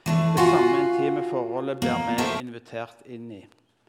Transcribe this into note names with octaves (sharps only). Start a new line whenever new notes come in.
E3 A3 D4
F4 F#4 F5 G#5
A#3
D2 A3 A#4 C5 E5